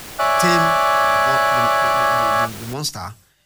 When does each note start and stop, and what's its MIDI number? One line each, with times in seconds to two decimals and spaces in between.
0.19 2.44 73
0.19 2.44 74
0.19 2.44 76
0.19 2.44 80
0.19 2.44 86
0.19 2.44 90